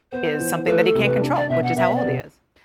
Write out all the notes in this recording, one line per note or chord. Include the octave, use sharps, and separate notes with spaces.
B3 C5
E3
A3 B4
A4
C3
B4
D4
D5
B2 E5
F#5
B3 E5
D5
C3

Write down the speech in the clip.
is something that he can't control, which is how old he is?